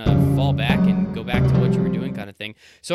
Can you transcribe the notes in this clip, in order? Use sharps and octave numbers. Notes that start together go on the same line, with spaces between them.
F2 C#3 F3 G3
F#3 G#3
D2 C3 G3
F#3
F3 G3